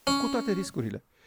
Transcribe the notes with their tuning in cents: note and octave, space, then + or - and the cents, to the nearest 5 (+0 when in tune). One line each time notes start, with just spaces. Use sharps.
C#4 +10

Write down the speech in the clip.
cu toate riscurile.